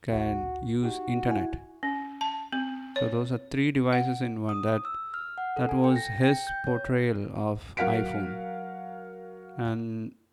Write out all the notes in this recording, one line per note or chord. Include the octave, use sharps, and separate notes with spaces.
A1 D2 F#4
D#4 F#4 G4
E4 F#5 G#5
C#4
A5
C4
C#5
F#5
D#6
E6
F6
F#5
A4
G#5
G5
A#6
G5
G6
C#5
F#3 A#4 F5 F#5 B6 D7